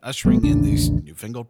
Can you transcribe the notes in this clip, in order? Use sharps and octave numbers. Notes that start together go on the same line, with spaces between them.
A1 G3 A3 B3
A1 D#2 C#3 D4